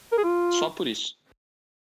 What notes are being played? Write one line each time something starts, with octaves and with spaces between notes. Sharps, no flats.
A#4
G#4
F4